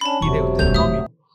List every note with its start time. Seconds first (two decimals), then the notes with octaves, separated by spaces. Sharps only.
0.01 C#4 D4 A5 B5
0.22 E1 C3 F#3 C#6
0.59 D#1 B3 G6 F7
0.74 A3 E5 D#6